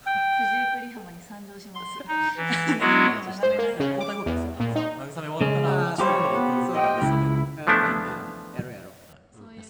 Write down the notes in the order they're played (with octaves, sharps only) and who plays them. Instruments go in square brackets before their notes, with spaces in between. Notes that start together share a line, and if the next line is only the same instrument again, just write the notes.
[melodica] G5
[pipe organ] C6
D#4
E3
F#3 G#3 B3 E4 F#4
[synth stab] C5
A#3
C#3
D6
E2
A#2
D#4
[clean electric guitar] C#3 G#3 C#4
[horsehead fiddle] G3 C#5 [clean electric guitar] F4 G4 C5
[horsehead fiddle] B3
D#5 G5
[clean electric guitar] C#2 [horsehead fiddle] E4
[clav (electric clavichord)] E3 F3 A3 B3 D4 E4